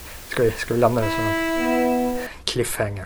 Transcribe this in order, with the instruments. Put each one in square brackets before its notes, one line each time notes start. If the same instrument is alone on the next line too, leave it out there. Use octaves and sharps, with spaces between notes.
[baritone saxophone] E4
[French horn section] B3